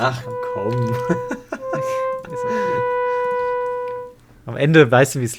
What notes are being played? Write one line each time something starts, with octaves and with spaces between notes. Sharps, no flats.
B4
C5
B4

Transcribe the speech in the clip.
machen. Ach, komm. Ist okay. Am Ende weißt du, wie es